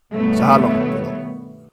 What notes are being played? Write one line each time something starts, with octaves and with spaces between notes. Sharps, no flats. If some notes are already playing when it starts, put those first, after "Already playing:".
G2 B2 D#3 A3 B3 C#5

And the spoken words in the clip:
Så här långt ändå.